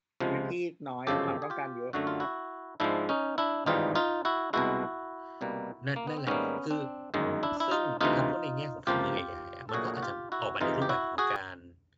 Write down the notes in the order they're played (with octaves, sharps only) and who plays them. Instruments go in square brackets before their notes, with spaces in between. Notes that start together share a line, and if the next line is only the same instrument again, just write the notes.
[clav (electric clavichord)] C#2 C3 F3 G#3
G1 F#2 C#3 F3 G#3 G4 A4
G#4
F4 G4
F#2 D3 F#3 A3 F#4
F4
E4 F#4
G#2 F3 G#3 D4 E4
C#4 D#4
D4 E4
G#1 G#2 E3 G3 D#4 F4
D#4 F4
E4 F#4
C2 B2 G#3 E4 F#4
C2 B2 G3 A#3
A#3
B3
C4
G#2 D#3 G3 A#3 B3 C#4
C4 D4
G1 F#2 D#3 G#3
D4 E4
E4
D#4 F4
D2 C3 E3 D#4 F4
C#2 C3 F3 A#3 F4 G4
A4
A#1 A#2 F#3 A3 F#4 G#4
F#4
F4 G4
E4 F#4
F2 C3 E3 G#3 D#4 F4
G4
E4 F#4
F#4 G#4